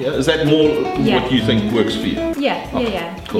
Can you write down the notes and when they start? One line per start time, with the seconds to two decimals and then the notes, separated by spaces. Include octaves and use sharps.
0.47 D#4
0.65 A#4
0.85 F#4
1.03 C#4
1.19 G4
1.39 A2
1.57 G#3
1.75 C#4
1.93 A3
2.17 E4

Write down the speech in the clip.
yeah, is that more Yeah. what you think works for you? Yeah, Okay, yeah, yeah, cool.